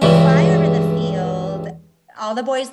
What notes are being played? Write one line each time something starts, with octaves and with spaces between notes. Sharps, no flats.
C#2 G2 E3